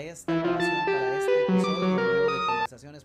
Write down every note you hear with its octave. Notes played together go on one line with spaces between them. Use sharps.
E3
F3
A5
G4
B4
F#3
D6
F#3
A#4
D#6
A5